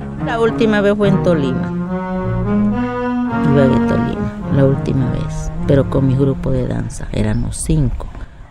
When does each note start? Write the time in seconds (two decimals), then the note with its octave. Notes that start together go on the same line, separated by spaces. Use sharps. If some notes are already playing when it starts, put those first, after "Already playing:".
Already playing: C#2 C#3
0.18 D#3
0.45 C#3
1.02 C#2 B2 D#3
1.30 F3
1.88 F#3
2.16 A#1 A#2
2.45 G#3
2.73 B3
3.30 F#1 F#2 C#3 A#3
4.15 G#3
4.42 G#1 F#2 C#3 F3
4.72 D#3
5.00 D#3
5.56 A#1 G#2 F3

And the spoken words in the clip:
La última vez fue en Tolima. Iba a Tolima, la última vez, pero con mi grupo de danza, éramos cinco